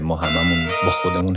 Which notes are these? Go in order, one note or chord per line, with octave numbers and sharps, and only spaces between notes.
E5 F5
A#4 D#5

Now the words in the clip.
ما هممون با خودمون